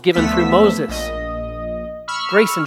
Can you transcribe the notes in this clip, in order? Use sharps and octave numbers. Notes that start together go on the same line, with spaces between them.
D2 F3 A3 B3 E6 B6
A#1 D#5
B5 C#6 E6 F6